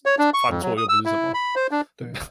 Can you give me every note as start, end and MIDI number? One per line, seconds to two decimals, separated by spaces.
0.06 0.15 73
0.19 0.30 62
0.34 0.49 85
0.50 0.61 41
0.63 0.73 54
0.77 0.86 87
0.89 0.99 88
1.06 1.32 64
1.34 1.55 83
1.56 1.67 72
1.71 1.81 62